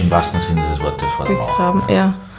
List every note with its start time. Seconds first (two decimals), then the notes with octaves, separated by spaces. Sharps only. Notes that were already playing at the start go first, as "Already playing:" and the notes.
Already playing: C#2 F#3
0.12 G#4
0.34 A4
0.57 G#4
0.80 A4
0.99 A4
1.02 A#4
1.25 C5
1.48 B4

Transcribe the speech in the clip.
Im wahrsten Sinne des Wortes vor der begraben, Mauer. Ja. ja.